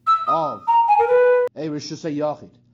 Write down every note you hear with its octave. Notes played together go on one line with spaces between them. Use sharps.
E6
D#6
A#5
G#5
A#4
B4